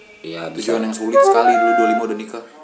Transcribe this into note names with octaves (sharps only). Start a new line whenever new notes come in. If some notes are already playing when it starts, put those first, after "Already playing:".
C#5
G4
A#4
F#5
F5